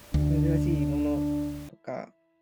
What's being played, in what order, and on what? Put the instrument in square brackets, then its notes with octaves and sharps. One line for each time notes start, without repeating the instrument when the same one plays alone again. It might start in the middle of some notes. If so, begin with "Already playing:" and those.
[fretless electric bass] D2 [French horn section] D4